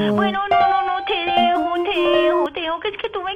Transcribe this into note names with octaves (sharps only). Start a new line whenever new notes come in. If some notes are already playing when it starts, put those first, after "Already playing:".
Already playing: G#3
F5
G5
G5
A#3 F5
D#4
F4
F4
D5
D#5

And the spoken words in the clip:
Bueno, no, no, no, te dejo, te dejo, te dejo, que es que tú me